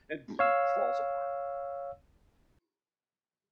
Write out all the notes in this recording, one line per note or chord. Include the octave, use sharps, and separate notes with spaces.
C#5 F5 E6